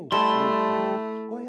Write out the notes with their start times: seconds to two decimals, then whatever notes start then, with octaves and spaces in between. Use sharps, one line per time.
0.12 G3 A3 E4 A4 C6